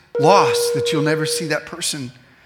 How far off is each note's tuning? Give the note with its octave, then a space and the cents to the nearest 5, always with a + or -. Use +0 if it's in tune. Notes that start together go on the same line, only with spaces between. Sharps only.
A#4 +35